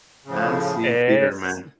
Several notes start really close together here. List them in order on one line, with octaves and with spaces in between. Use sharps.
C#3 A2 F3